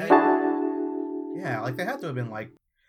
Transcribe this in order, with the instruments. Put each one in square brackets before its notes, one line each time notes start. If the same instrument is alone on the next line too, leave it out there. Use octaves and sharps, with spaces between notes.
[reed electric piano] D4 E4 F#4 G#4 A5